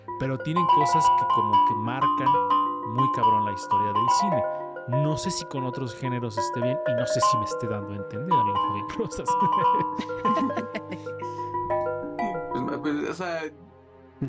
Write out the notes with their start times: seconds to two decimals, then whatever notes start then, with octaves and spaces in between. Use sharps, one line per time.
0.08 F4
0.24 C5
0.40 C5
0.56 F4 G#5 C6
0.69 F4 G5 B5
0.81 F5 G#5
0.89 C5 G5 B5
1.04 C5 G5 B5
1.21 C5
1.30 G#5 C6
1.37 F4
1.53 D4 B5 D6
1.69 F4
1.86 D4
2.01 D4 C6 D#6
2.18 D4
2.26 B5 D6
2.34 B4
2.50 D4 C6 D#6
2.66 F4
2.83 F4
2.98 D4 G#5 C6
3.14 F4
3.23 B5 D6
3.31 F4
3.47 C5
3.63 C5
3.71 B5 D6
3.80 C5
3.95 F4 G#5 C6
4.08 C5 G5 B5
4.19 F5 G#5
4.27 F4 D#5 G5
4.44 C5
4.60 F4
4.76 C5
4.92 F4 D#5
5.09 F4
5.25 F4
5.41 C5
5.57 F4
5.73 C5
5.89 C5
6.05 F4
6.21 F4
6.37 F4 D5
6.53 C5
6.62 D#5
6.70 F4
6.86 C5 D#5
6.98 C5 D5
7.10 D#5
7.18 C5 G#5 C6
7.34 D#4
7.51 B4
7.67 B4
7.83 D#4
7.99 B4
8.15 B4
8.31 D#4 B5 D6
8.48 B4
8.55 G#5 C6
8.64 D#4
8.79 D#4
8.96 D#4
9.12 B4
9.27 B4 B5 D6
9.40 D#4 B5 D6
9.52 G#5 C6
9.61 B4 B5 D6
9.76 D#4
9.92 D#4
10.09 B4
10.25 B4 G#5 C6
10.41 D#4
10.50 D5
10.57 B4
10.74 D#4
10.89 D#4
11.06 B4
11.22 F4
11.38 F4
11.54 F4
11.70 F4 D#5 G5
11.86 B4
12.03 D4
12.18 F4 F5 G#5
12.35 B4
12.51 F4
12.67 D4
12.83 D4